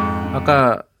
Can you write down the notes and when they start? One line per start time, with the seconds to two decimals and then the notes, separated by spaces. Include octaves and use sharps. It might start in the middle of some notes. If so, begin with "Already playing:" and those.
Already playing: F2 G#2 G#4
0.23 C#4